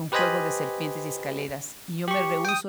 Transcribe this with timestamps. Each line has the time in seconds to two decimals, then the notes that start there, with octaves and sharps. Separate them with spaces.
0.12 G4 B4 C5 D#5 G#5 B5
2.08 G4 C#6
2.45 G5 D#6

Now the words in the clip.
un juego de serpientes y escaleras, y yo me rehúso